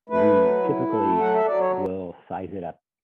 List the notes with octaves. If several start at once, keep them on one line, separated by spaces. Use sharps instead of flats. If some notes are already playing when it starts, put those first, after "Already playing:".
A3 B4
F#3
E4
A3 A4
F#3 F#5
E5
F#3 D5
C#5